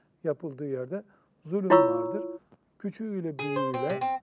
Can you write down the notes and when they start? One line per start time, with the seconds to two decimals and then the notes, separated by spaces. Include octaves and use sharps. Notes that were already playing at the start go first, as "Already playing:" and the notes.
1.70 E4 F4 C#5 A#5 C#6 E6
3.39 G#4
3.56 C5
3.74 C4
3.90 C3
4.01 C4